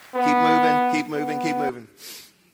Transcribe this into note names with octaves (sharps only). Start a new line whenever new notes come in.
B3
B3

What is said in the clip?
Keep moving, keep moving, keep moving.